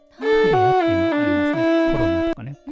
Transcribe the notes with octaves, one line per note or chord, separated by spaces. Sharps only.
A4
F#4
E4
D4
E4
E4